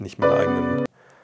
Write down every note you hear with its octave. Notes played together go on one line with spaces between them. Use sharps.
C#3 B4 D5
B3
C#3